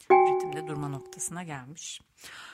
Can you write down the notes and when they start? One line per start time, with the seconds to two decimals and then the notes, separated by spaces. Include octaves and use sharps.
0.10 F#4 G5 G#5